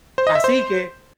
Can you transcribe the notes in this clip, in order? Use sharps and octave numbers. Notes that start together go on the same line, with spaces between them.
C5
D#5
E5
C5